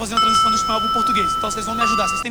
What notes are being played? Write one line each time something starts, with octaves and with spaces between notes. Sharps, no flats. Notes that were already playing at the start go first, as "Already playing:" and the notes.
E6
E6
D6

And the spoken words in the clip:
fazendo a transição do espanhol para o português. Então vocês vão me ajudar. Vocês têm